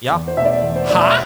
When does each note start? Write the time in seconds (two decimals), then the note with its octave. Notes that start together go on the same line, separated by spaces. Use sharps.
0.09 E2
0.28 C5
0.36 B2 E5
0.40 A3 D5
0.62 E2
0.76 C5
0.90 B2 A3 D5
1.03 E5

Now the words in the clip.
Ja. Hæ?!